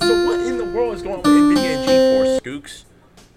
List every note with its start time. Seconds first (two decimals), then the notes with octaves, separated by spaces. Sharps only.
0.01 F4
1.25 D4
1.56 C4
1.87 C4